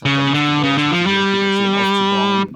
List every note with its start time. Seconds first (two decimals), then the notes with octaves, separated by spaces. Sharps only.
0.05 C#3
0.34 D3
0.63 C#3
0.78 D3
0.91 F3
1.06 G3